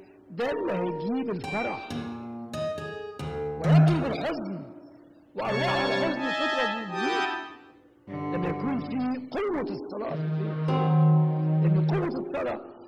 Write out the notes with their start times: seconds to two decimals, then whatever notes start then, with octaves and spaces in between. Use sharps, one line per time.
0.40 A#4
1.44 G5
1.90 A#2
2.53 D#5
2.78 G#4
3.19 D2
3.64 D#3
3.88 D2
5.43 C3 G3 C#5 A5 C#6
6.15 D#5 E5 G#5 A5
6.89 E4 F#4 G4 G5 A5 D#6
8.08 G2 D3
10.10 D#3
10.68 F#3 C4